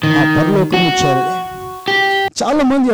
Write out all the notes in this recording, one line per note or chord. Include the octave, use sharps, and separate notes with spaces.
D#3
F#4
G4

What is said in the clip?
ఆ పరలోకంను చేరలే. చాలామంది